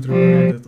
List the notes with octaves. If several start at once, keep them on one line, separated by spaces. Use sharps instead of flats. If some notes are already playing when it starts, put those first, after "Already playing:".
F3 G3